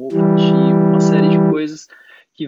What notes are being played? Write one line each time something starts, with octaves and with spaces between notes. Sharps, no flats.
E3 G3